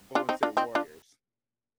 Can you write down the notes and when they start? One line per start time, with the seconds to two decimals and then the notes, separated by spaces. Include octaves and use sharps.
0.15 D4 F4
0.29 C4 D#4
0.43 D4 F4
0.57 C4 D#4
0.75 D4 F4